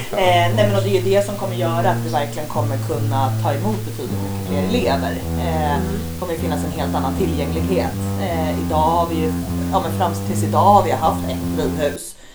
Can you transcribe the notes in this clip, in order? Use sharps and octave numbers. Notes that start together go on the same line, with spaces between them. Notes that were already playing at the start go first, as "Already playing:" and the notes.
A2
A#2
A2
A2
G2
F#2
F2
E2
F2
F2
E2
F2
G2
F2
E2
F2
F2
G2
G#2
F2
F2